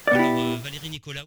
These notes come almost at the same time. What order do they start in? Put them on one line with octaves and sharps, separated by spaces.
D5 B3 G4 E4